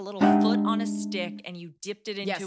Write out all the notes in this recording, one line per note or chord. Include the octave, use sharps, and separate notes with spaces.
G#3 D4 D#4 G4 E5 F#5